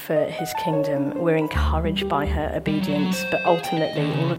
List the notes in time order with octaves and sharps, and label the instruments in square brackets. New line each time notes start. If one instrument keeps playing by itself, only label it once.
[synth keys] D#5
F#5
A5
C#5
D4
C5
B5
D2
G3
G4
D2
[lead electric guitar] G3
F#3
C5
G#4
G5
D#5
D#2
C#3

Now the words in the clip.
for his kingdom. We're encouraged by her obedience, but ultimately, all of